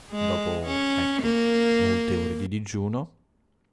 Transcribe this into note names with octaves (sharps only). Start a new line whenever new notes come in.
G#3
C#4
A#3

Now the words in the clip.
dopo, ecco, molte ore di digiuno,